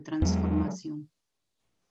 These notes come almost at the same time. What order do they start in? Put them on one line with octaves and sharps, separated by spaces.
E2 F#3 G#3